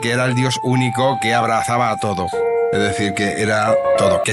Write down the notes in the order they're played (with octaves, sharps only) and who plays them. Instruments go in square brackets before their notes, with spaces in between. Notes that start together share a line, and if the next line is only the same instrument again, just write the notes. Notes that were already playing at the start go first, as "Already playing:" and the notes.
Already playing: [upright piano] A4
[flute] A5
A5
G5
[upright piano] A#4 [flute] F5
[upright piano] C#5
C#5
E5
D5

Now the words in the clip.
que era el dios único que abrazaba a todo. Es decir, que era todo, que